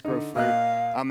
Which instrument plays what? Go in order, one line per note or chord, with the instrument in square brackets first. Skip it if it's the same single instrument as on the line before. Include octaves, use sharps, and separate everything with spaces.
[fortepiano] D3 D#4
[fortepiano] A#2 D#5 F#6 [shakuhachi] F5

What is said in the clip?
grow fruit. Um,